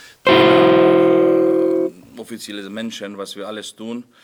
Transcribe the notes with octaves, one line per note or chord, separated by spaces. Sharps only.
E4 F#4 C5